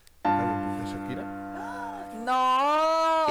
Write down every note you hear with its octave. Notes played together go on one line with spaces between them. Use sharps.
G2 F4 A5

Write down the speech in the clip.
También pinta Shakira. ¡No!